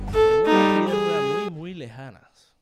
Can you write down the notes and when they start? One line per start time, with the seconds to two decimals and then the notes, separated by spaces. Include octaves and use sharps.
0.14 A4
0.47 G3 D#4
0.88 G#4